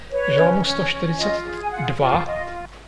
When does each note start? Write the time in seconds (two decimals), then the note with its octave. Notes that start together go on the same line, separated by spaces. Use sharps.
0.11 B4 C#5
0.37 C#4
0.65 C#4
0.92 C#4
1.18 F4 D#5
1.45 G#4
1.62 G#5
1.71 F4 F#5
1.99 F4
2.26 F4 D#5